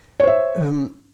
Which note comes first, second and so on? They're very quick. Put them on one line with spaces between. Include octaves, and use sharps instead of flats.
C#5 C5 E5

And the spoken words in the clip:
ähm,